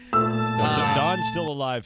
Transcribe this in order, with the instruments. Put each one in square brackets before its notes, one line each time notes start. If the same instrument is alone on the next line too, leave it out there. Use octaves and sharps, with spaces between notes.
[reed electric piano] A#2 A3 [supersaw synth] A5 [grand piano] E6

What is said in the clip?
Uh, Don's still alive.